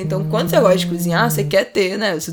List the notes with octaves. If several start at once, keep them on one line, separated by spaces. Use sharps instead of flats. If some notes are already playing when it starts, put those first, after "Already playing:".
D#3
E3
F3
E3
F3
E3
D#3
D3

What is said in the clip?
Então, quando você gosta de cozinhar, você quer ter, né?